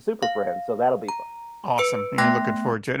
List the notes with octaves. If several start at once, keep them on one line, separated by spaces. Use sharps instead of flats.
F5
A#5
B4 E6 C#7 D7
A3 B3 G5 C6 F#6 A#6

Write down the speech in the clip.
Super Friends. So that'll be fun. Awesome. And you're looking forward to it.